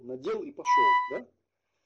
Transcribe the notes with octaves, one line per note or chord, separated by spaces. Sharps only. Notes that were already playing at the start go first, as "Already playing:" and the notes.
B5